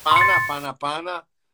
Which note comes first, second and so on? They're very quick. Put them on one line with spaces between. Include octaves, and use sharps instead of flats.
C6 C#7 A6